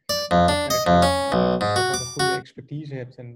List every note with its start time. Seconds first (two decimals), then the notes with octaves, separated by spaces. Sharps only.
0.09 D5
0.31 F2
0.48 D4
0.70 D#5
0.87 F2
1.02 C#4
1.32 B1
1.61 G#2
1.76 F#4
1.94 D6
2.20 F#4